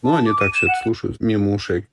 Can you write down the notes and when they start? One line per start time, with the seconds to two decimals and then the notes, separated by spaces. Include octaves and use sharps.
0.04 A5
0.26 D6
0.40 D#7
0.55 E7
0.68 F#5